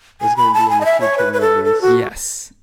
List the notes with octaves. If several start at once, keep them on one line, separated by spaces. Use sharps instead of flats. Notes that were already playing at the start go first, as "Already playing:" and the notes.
G#5
B5
A5
G#5
D#5
E5
C#5
B4
B4
A4
A4
F#4